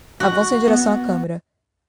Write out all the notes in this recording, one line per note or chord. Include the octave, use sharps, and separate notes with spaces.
F#4
B3